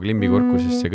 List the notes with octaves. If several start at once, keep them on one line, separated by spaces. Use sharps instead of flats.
B3